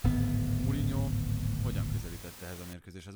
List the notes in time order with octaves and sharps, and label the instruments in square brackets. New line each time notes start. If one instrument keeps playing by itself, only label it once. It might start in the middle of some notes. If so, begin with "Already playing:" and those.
[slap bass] D1 G#1 B3